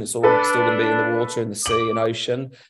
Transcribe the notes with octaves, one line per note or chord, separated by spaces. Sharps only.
D4 A4 B4
D6 F#7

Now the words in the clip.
It's all still going to be in the water, in the sea, and ocean.